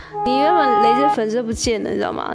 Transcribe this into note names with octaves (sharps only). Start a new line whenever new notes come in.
G#4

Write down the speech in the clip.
你原本累积粉丝都不见了，你知道吗？